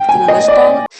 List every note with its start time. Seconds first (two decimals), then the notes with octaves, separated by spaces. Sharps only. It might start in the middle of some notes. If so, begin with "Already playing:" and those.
Already playing: G5
0.09 G#5
0.28 D#5
0.48 D5